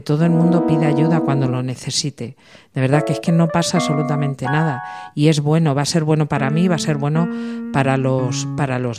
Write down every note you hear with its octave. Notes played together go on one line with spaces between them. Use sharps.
A#3 B3 D#4 E4
E4 A4 C#5 E5 F5
C#5 D5
D5
B3 D#5 F5 C#6 D6 C7
F#5 G#5 A#5 C#6 F#6 G#6
A3
A#3
C#3